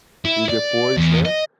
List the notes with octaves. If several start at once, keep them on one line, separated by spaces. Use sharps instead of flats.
E4
D5
E2
D#5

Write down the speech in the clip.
e depois, né,